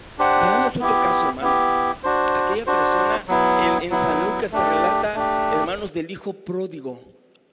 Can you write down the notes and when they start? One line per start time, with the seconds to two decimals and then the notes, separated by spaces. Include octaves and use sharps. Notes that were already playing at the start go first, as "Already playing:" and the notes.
0.19 D4 G4 C5 F#5
0.80 B3 E4 G4
1.41 B3 E4 G4
2.03 D4 F#4 C5
2.66 D4 F#4 C5
3.28 F#3 B3 E4
3.90 F#3 B3 E4
4.52 A3 D4 G4
5.14 A3 D4 G4